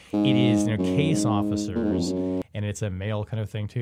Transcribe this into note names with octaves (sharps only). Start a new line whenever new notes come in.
G#2
F#2
G#2
A#2
G#2
F#2
F2
F#2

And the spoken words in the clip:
it is you know case officers. And it's a male kind of thing too.